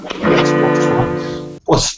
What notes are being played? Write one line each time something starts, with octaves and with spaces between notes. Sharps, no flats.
D3 F3 B3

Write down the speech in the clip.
do Xbox One, pô,